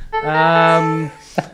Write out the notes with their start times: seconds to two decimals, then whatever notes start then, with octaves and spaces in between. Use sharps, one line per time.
0.13 A4
0.35 A#4
0.55 A4